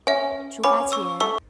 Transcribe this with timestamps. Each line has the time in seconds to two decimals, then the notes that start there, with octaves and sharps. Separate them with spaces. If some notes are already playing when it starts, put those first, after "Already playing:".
0.07 C#4 E5 G#5
0.64 C#4 B5 D6
0.92 C#6 E6
1.20 A3 C#6 E6